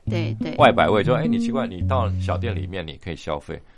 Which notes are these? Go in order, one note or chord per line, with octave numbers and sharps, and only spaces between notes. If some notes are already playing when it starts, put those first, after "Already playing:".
A2
B3
A#2
D#3
A#3
F#2